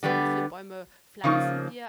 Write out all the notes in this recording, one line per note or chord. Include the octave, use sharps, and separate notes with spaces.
D3 G3 B3
C#3 F3 A#3 D#4